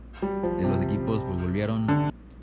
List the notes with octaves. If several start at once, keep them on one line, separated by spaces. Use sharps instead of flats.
G3
F3
C3
D3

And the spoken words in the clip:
Los equipos pues volvieron